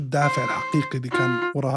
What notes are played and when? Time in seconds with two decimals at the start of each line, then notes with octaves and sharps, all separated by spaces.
0.22 C5
1.11 F4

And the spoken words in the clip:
الدافع الحقيقي اللي كان وراء